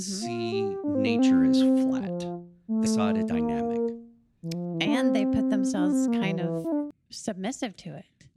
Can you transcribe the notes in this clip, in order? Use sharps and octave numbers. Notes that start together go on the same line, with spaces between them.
F4
G4
D4
C4
A#3
C4
G3
F3
A3
A#3
E3
F3
E3
D4
C4
D4
C4
A#3
E3
E3
E4
D4